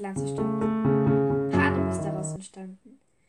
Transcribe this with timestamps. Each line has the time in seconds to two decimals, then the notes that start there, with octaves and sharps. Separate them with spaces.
0.16 C#3
0.38 A3
0.61 A3
0.84 C#3
1.07 C#3
1.30 C#3
1.53 F#2
1.75 E4
1.98 D#3